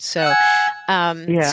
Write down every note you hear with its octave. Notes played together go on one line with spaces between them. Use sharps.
F#5 G#5 E6 F#6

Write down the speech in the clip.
So, um, yeah.